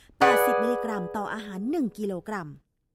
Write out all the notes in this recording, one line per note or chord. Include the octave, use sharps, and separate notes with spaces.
G#4 B4 D5 F#5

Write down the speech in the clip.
80 มิลลิกรัม ต่ออาหาร 1 กิโลกรัม